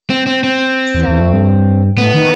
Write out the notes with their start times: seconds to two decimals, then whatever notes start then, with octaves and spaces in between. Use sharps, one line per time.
0.10 C4
0.27 C4
0.44 C4
0.95 E2
1.08 E2
1.20 F2
1.33 G2
1.97 A2 B3
2.14 D#3